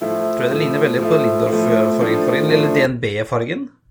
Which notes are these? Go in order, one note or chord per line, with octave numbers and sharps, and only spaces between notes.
A2 F3 A3 E4
A2 F3 A3 E4
A2 F3 A3 E4
A2 F3 A3 E4
A2 F3 A3 D4
A2 F3 A3 D4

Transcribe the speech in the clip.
Tror jeg det ligner veldig på Lindorf-fargen, eller DNB-fargen.